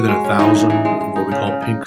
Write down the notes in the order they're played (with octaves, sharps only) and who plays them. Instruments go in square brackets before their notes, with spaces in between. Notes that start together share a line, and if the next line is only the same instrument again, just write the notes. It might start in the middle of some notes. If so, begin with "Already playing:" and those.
Already playing: [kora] F#4
G#3
C#4
[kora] E3 [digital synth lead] D#4
[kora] E3
E3
G#3
G#3
D#4
C#3
C#3
D#4